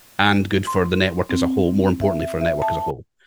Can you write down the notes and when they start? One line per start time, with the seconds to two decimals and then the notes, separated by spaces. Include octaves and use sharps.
0.67 C6
1.29 C4
2.01 E5
2.41 E5
2.62 A5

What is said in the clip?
and good for the network as a whole. More importantly, for the network as a whole.